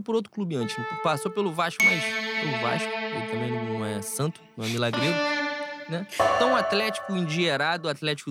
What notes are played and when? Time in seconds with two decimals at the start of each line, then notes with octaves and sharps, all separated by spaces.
0.59 A4
1.80 A3 C#7
4.94 D4
6.19 C#5 D5 E5 F#5 G5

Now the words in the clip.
por outro clube antes. Passou pelo Vasco, mas é o Vasco. Ele também não, é santo, não é milagreiro. Né? Então, o Atlético endinheirado, o Atlético